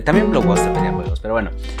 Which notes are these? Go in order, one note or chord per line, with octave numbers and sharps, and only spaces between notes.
F#3 A3 G#4 C#5
F3 F#4
F#4 A4 D#5 F5 G#5
D#3 F#3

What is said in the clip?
También Blockbuster vendía juegos, pero bueno.